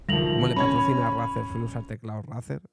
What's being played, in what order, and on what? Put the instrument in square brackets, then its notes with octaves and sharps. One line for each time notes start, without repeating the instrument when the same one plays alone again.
[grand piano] D2 D#3 F3 [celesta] A#6 F7 F#7
[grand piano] C#4 C#5 [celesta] B5 G#6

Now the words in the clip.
como le patrocina a Razer, suele usar teclados Razer.